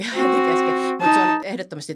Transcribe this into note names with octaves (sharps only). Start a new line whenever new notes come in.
C4 F#4
D#4 A5